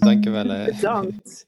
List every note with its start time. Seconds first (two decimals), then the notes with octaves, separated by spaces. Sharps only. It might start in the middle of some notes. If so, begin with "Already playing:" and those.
0.02 G#3